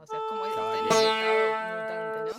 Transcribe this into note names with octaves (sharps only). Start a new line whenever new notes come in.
A4
A3